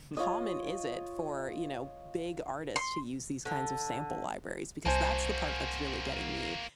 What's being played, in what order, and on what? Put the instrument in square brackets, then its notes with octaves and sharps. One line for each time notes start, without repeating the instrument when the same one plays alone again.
[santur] F4 C#5 D#5
[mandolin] C6
[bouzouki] D3
[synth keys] C2 [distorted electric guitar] A#3 F#4 [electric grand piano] C5 G#5 A5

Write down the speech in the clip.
common is it for, you know, big artists to use these kinds of sample libraries? Because that's the part that's really getting me.